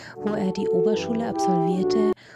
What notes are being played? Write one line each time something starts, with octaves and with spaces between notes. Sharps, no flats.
E2 D3 G3 F#4 A4
F#4 A4
F#2 E3 G3 G4 B4
E4 G4
A1 A2 G3 D4 F#4